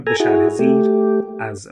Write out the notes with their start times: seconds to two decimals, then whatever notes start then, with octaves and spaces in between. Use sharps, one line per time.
0.07 A4 G#5 A#5
0.20 E4 F#4 G#4
0.59 A3 G4